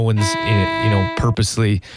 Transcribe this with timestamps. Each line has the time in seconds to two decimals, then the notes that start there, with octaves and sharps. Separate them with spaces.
0.17 E4